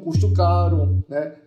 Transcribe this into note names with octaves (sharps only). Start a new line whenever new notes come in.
F#2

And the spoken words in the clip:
custo caro, né?